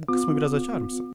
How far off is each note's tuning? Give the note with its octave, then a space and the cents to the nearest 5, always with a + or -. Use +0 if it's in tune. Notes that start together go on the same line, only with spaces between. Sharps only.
B3 +45 F4 +40 D6 +30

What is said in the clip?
Bu kısmı biraz açar mısın?